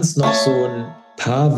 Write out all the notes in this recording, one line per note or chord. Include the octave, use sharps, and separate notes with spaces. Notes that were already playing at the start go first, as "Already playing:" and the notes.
A3 A#3 C#5 A5